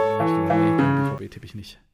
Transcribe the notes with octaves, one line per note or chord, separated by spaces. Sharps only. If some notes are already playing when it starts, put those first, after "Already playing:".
Already playing: A4 C#5
E3
E3
C#3